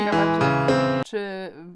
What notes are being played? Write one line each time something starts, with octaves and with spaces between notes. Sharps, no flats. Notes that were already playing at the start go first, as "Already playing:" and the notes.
Already playing: G#3
E3
C#3
C4